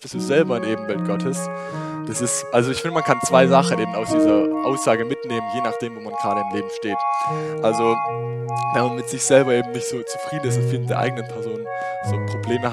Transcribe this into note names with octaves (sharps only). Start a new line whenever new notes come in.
F#3 D#4
G#4 C#5
F3 D#4
G#4 C#5
D#3 D#4
G#4 C#5
A#4
F5 A#5 C#6
F3 A#4
F5 A#5 C#6
D#4 A#4
F5 A#5 C#6
A#4
F5 A#5 C#6
A#4
F5 G#5 C#6
A#4
F5 G#5 C#6
D#3 A#4
F5 G#5 C#6
B2 A#4
F5 G#5 C#6
A#4
C#5 F#5
A#4
C#5 F#5
B2 A#4
C#5 F#5
A#4
C#5 F#5
G#2 B4
F5 A#5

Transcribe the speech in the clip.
bist du selber ein Ebenbild Gottes. Das ist, also ich finde, man kann zwei Sachen eben aus dieser Aussage mitnehmen, je nachdem, wo man gerade im Leben steht. Also, wenn man mit sich selber eben nicht so zufrieden ist und viel mit der eigenen Person so Probleme